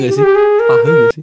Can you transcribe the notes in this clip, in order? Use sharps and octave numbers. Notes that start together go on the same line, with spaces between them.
G4
G#4
G4
G#4
A#4
A#4